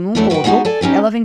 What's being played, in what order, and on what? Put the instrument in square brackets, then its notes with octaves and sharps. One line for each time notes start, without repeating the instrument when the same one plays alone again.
[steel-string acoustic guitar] E2 E3 F#3 A3 D4 E4
F#4 B4 D#5 F#5 G5
G#3 B3 D#4 F4 F#4 G#4
A4 D5 G#5
C#4 D#4 G4 B4